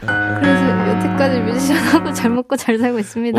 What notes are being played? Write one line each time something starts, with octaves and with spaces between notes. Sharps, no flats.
G#2 F#6
F#3 G#6
G#2
C#4
G#2
F#3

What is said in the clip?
그래서 여태까지 뮤지션 하고 잘 먹고 잘 살고 있습니다.